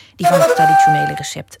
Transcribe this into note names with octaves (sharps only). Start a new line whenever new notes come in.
F5
C#5
E5
B4
G5